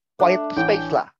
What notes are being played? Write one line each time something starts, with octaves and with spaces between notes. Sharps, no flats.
A3 D4
A1 C#4 G5